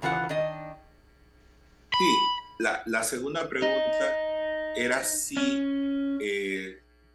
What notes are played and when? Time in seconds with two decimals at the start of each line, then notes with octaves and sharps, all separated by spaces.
0.02 C#3 E3 F4 G#4 F#5
0.29 D#3 D4 D#5
1.94 B5
3.62 D#4
5.37 C#4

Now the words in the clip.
Rolando, pero. Sí, la, la segunda pregunta era si eh,